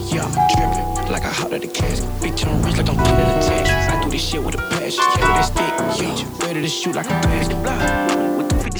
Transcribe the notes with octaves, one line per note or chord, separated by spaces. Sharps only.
F#5 G#5
A1
C2 F#4 B4 E5
D#3
F#1 G#5 B5
A#4
F#4 D5 C6 C#6
F#4 A#4 E5 B5
B3 D#4 E4
E2 G3
G3 C4 D4 F4 G4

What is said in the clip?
Yeah, dripping like I hot at the casket. Bitch, I'm rich like I'm the tax. I do this shit with a passion. Yeah, with that stick. Bitch, ready to shoot like a basket. block with 250